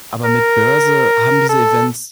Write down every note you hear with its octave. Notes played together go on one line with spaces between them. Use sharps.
A#4
A4